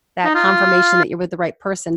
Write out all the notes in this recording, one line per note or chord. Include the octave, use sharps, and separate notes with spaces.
D#4
F4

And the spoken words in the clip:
that confirmation that you're with the right person.